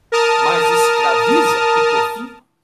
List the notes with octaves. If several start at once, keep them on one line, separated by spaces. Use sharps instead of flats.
A#4 A5 D#6 F6